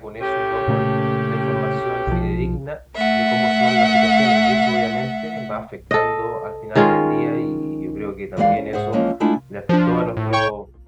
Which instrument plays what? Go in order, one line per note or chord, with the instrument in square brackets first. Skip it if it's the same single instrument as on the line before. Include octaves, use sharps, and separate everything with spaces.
[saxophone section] A2 C#4 G4
[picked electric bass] A#2 C#3 A3
B1 F3
[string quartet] A3 E5 F#5
[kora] A4 D#5
D#3 G#3 C#4 F4
[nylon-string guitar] D#2 E3 G#3 A4 D5 F5
C#4
G#2 G#4 C5 E5 F#5
E3 F3 G#3 A#3 C#4
G#3 A3 D4 E4 F4 G#5
[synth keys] F3 D4
A2
C#5 G5 C#6